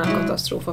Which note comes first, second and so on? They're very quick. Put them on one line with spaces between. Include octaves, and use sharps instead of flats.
F#3 E4 G#3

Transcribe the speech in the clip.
a katasztrófa